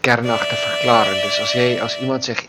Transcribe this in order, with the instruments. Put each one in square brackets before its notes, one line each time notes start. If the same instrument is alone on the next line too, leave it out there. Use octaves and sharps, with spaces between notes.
[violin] D5 E5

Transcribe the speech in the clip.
kernachtig verklaren. Dus als jy, as iemand zegt